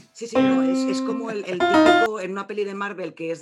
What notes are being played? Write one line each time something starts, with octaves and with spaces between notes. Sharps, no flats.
C4
F4
D#4
F4